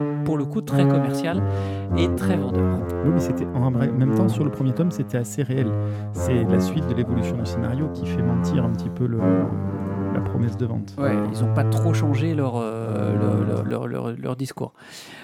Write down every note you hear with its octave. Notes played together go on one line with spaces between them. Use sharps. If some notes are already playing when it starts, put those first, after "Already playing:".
Already playing: D3
C#3
G2
F2
G2
F#2
F2
A#2
A2
G#2
G#2
F2
F#2
F2
F2
F2
F2
F#2
G2
G#2
A2
G#2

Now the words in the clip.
pour le coup très commercial et très vendeur. Oui, mais c'était en même temps, sur le premier tome, c'était assez réel. C'est la suite de l'évolution du scénario qui fait mentir un petit peu le- le- la promesse de vente. Ouais, ils n'ont pas trop changé leur, euh, leur- leur- leur discours.